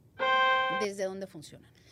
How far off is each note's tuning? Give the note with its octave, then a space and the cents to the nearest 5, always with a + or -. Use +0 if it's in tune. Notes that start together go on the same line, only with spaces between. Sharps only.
C5 +0 G5 -10